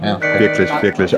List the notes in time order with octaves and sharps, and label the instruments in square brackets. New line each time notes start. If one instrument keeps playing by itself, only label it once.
[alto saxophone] D#3 [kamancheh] D5 [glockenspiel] F#6 B6 C#7